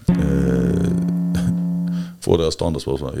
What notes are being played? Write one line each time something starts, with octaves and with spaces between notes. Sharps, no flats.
F3 C#4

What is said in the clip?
eh, får dere standardspørsmål.